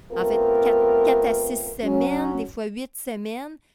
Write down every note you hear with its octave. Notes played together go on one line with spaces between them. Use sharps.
A3 B3 C4 F4 G4 A#4
F#3 C#4